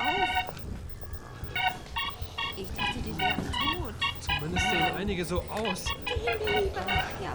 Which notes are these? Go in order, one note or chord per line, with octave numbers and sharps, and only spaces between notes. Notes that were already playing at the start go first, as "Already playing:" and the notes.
Already playing: F#5 A#5
F#5 A#5
A#5 C#6
A#5 C#6
G#5 B5
F#5 A#5
B5
A#5 C#6
A#5 C#6
G#5 B5
F#5 A#5
G#5 B5
A#5 C#6
G#5 B5
F5 G#5
F#5 A#5
F#5 A#5